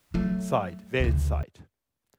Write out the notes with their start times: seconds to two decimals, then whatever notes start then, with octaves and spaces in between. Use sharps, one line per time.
0.14 F#3 A3
1.00 D2 C#3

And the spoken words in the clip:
Zeit, Weltzeit.